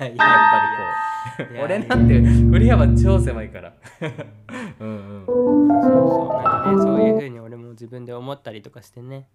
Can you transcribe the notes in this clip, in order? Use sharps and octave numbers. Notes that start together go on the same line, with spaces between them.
A5 A#5 D#6 G6 A6 A#6
C#2 A#2
B3
D4
F5
C4
E3
A5
D#5
E6
G3
E4
A3